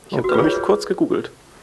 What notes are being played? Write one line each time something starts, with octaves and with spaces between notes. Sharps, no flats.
F#4
B4
F4
G#4
C#5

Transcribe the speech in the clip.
Ich oh habe da nämlich kurz gegoogelt.